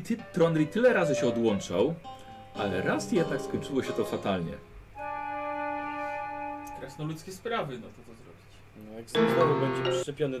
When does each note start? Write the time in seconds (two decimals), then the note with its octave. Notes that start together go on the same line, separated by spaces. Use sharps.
0.19 G3
0.56 B4
0.88 D5
1.17 A#2
1.47 C#5
2.04 C4
2.55 G2 C3 G#3 B4 F#5 G#5
3.16 G#3 C#4 E4 G4 A4 A#4
3.84 E3 F4 G#4 C#5 D#5
4.06 F4 G#4
4.94 D4 G#5
9.15 E3 A3 A#3 A#4
9.28 C3 F3
9.41 C#6
9.85 F#4 C5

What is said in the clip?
ty, Tronri tyle razy się odłączał, ale raz jednak skończyło się to fatalnie. Krasnoludzkie sprawy, no to co zrobić? No, jak z- znowu będzie przyczepiony